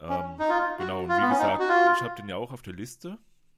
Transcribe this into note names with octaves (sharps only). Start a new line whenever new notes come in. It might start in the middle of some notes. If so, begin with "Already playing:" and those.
C#4
D#4
F4
F#4
F4
B3
C#4
D#4
F#4
F4